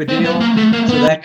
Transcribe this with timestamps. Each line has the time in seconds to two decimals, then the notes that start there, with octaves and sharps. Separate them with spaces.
0.09 C4
0.25 B3
0.41 A#3
0.57 A3
0.73 A#3
0.89 B3